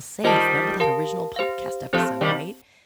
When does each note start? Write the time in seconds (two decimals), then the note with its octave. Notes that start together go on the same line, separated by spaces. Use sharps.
0.24 D#3 G3 F4 C5 D#5 A5
0.80 G4 A#4 F5 A5
1.36 G4 C5 F5
1.93 F3 A3 C4 G4 C5 F5 A5
2.21 D#3 G3